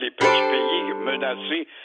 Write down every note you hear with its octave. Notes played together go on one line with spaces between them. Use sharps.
G3 D4 A4 C5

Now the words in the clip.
Les petits pays menacés